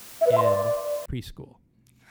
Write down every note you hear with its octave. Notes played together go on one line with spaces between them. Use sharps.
E5
B4
E5
C6
D5